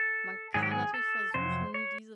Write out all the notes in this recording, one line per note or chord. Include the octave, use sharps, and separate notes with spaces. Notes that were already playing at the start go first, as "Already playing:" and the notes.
Already playing: A4
G#2 D#3 F#3 G#4
G4
G#4
A4
F2 C3 F#3 C5
C#5